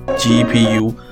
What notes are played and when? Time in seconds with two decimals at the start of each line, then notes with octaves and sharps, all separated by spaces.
0.08 C4 C#5
0.29 D#4
0.37 D#5
0.50 A#2
0.64 C#5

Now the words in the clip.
GPU